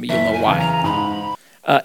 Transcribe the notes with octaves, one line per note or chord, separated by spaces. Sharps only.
F#1 E5
G#5
E2 C#3
A#5
G#2 B5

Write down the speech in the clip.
mean, you'll know why. Uh,